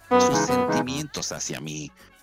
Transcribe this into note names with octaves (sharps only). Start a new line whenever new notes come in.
F#2 B3
C#3 E3 G#3 D#4
F#2 B3
C#3 E3 G#3 D#4
E2